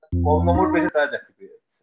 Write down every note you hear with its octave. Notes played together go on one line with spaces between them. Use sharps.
F2
D#4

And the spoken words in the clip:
কম নম্বর পেয়েছে তারা চাকরি পেয়ে